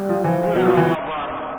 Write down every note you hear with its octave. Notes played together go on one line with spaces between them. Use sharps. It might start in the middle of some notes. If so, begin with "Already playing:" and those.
Already playing: G3
F3
E3 F3
B2 F#3
F3
E3